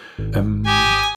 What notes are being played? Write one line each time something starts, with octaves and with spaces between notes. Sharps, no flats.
G#1
G4 G#5 D#6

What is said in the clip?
Ähm,